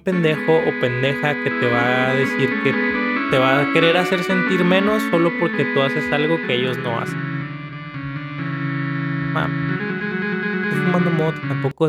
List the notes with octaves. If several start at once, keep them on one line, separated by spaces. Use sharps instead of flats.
A3 C#4
C#4
G#3 B3
E4
D4
C#4
G#3 B3
G#3 B3
C#4
G#3 B3
A3 C#4
G#3 B3
B3 D4
C#4 E4
D4 F#4
D4 F#4
D4 F#4
B3 D4
A3 C#4
C#4
B3
A3
G#3 B3
B3
F#3 A3
E3 G#3
D3 F#3
C#3 E3
D3
D3
C#3
D3
C#3 E3
F#3
G#3
F#3
G#3
F#3
G#3
F#3
G#3
F#3
G#3
D3 F#3
D3 F#3
D3
C#3